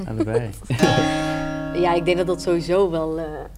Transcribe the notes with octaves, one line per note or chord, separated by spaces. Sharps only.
D#3 C#4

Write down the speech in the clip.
allebei. ja, ik denk dat dat sowieso wel